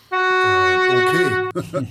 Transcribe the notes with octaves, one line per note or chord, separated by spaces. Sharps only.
F#4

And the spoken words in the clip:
Äh, okay,